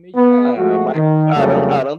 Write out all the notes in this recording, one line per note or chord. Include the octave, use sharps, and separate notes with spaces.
B3
F3 G#3 A3 F#4
D#3
F2 C#3 F#3 G3 A3 A#3